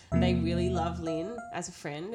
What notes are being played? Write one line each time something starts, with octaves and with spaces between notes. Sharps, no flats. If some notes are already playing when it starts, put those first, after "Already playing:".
E2 C3 F3 A#3 E5
F5
E5
F5